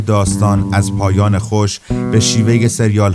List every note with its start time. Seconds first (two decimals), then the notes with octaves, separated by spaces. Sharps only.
0.27 A1 G2 F3
0.57 F#2 A2
1.90 B2 E3 G3